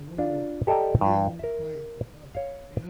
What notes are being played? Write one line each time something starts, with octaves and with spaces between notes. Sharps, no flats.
D4 F4
G4 A4 D5 D#5 G5 A#5
G2
A#4 E5
C#5 F5